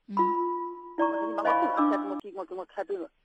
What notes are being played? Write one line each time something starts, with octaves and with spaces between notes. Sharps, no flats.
F4 B5
E4 D5 A#5 C#6
C5 D#5 F5 G#5 B5 C#6
D4 D6 E6